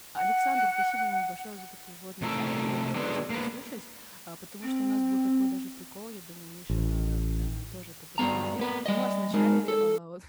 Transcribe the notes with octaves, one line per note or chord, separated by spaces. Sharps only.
F#5
C3 A3 E4 G#4 A#4 E5
D3 F#3 G#3 B3
A#3 B4
C4
A1
G2 F#3 B3 A#5
A#3 B4
G3 D#5
G#3 D#4 A#4
A4